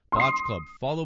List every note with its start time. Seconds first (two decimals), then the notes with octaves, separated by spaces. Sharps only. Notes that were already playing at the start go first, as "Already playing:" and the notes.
0.12 C6
0.16 D#6
0.20 C7